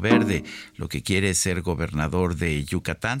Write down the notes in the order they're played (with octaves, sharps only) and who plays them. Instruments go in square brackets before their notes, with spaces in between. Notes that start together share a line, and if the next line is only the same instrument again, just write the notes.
[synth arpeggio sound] G3 G#3 A#3 D#4 F#4 G4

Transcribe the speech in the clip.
Verde, lo que quiere ser gobernador de Yucatán.